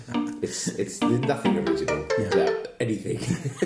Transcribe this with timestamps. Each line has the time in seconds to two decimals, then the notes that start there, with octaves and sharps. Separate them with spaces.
0.14 A#3 D4
1.02 A#3 D4
1.23 A3
1.45 G3 A#3
1.67 E4 G4
1.88 A#4 D5
2.10 A4 C5
2.31 G4 A#4
2.47 A4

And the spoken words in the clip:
it's it's there's nothing original Yeah. about anything